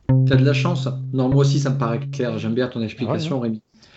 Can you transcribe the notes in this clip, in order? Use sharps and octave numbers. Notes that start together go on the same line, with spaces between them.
C3
C3
C#3
D#3